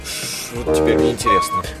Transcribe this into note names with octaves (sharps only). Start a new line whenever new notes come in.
D#2
C#6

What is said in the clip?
вот теперь мне интересно.